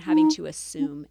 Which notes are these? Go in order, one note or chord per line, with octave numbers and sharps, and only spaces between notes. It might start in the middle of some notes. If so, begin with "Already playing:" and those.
D#4
C#4